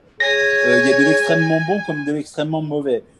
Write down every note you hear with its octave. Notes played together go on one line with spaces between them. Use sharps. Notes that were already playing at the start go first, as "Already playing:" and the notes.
G#4 C#5 G#5 A#6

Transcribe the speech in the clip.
Euh, il y a de l'extrêmement bon comme de l'extrêmement mauvais.